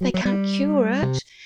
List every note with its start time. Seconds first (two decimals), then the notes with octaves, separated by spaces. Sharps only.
0.01 F#3
0.14 F#3
0.25 G3
1.02 C3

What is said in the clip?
They can't cure it.